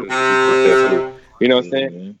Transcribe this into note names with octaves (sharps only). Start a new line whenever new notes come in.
C3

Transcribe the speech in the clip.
other to be successful. Arkansas. You know what I'm saying?